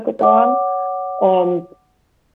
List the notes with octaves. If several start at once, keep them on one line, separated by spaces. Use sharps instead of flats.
C#5 F#5 D6